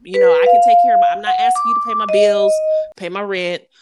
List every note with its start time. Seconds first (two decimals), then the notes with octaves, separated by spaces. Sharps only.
0.14 B4
0.46 F5
1.27 F#5
1.55 D6
2.09 D#5